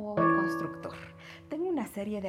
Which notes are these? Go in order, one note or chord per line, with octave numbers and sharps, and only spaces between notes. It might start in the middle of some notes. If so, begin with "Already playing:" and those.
E3 C#5 D5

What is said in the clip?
Bob el constructor. Tengo una serie de